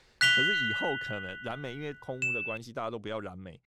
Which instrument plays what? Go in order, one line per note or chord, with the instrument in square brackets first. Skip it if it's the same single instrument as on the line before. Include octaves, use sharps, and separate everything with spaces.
[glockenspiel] F#6 B6 F7 G7
E7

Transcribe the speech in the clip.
可是以后可能燃煤因为空污的关系，大家都不要燃煤，